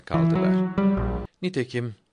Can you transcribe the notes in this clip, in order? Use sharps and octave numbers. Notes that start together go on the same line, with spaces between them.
E3
F#3
G3
A#1